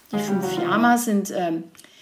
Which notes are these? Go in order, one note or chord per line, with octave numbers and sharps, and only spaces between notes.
D#2 G#3 G#4
C#3 G3 G4
E2 F#3 F#4
C3 F3 F4
E4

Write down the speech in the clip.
Die fünf Yamas sind ähm,